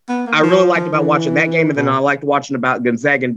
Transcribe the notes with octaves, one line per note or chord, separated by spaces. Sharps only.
B3
A#3
F3
F3
E3
B2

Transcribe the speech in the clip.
I really liked about watching that game, and then I liked watching about Gonzaga and